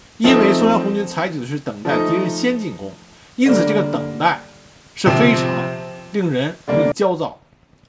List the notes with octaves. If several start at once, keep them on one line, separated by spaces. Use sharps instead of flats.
F3 A3 C4 D#4
F3 A3 D#4
D3 G3 A#3
C3 F3 C4
D3 G3 A#3 D4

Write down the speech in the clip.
因为苏联红军采取的是等待敌人先进攻，因此这个等待是非常令人容易焦躁，